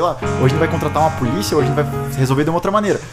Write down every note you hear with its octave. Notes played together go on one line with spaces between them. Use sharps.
F#2 C#3 G#3 G#4
G#4
A#4
D#4
C#2 C#3 A#3 F#4
G#4